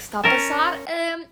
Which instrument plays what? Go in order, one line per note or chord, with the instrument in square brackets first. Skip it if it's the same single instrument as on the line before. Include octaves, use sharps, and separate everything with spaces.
[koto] C#4 A#4 A5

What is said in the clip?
se está a passar? Uh,